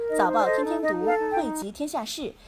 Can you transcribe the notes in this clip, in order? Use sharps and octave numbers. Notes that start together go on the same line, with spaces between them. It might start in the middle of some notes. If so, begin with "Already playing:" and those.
Already playing: A#4
D#4 D#5
C5
D5
A4 D#5
D#4
D#4 D#5
A4
F5
D#4
G5
D#4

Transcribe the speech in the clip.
早报天天读汇集天下事。